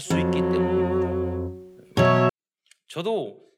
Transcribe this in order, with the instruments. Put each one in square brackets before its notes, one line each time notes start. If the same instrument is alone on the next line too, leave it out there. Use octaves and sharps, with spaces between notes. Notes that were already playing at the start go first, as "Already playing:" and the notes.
[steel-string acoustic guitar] F2 [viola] F#3
[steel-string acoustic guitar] B2 F#3 [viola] C#5 E5